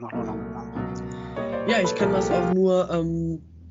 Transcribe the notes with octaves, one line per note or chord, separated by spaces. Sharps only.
C2 A#2 F#3 A3
C#2 B2 F#3
A#2 G3 C#5 D#5
C5 D5
B4 C#5
A4 B4
C2 A#2 F3 A3 G#4 A#4
G4 A4
F4 G4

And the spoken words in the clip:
nach London gegangen. Ja, ich kann das auch nur ähm,